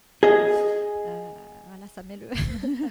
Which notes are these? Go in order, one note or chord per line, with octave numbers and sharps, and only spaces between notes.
G#4 D#5